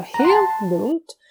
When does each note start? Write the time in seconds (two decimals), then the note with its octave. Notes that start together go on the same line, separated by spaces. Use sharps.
0.14 A#5
0.19 F#5
0.25 C6
0.30 A5